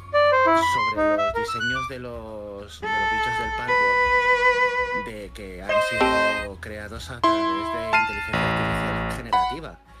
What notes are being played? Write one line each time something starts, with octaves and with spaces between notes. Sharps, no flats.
D5
C5
E4
B5
C6
D#4
E5
A#4
E6
F#6
D6
A4
B4
C5 D#5
C4 G4 A5
E4 C6
A5 F6 C7 D#7
A1
F#5 B5